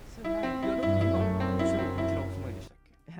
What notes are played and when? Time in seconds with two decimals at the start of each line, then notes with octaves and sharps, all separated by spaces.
0.24 E4
0.43 C4
0.62 E4
0.82 G2 E4
1.01 E4
1.12 F#2
1.21 A3
1.40 C4
1.59 E4
1.79 C4
1.98 E4